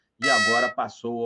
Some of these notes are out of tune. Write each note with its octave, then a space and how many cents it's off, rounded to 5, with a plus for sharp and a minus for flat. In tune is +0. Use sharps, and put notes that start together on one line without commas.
E5 -35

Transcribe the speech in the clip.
e agora passou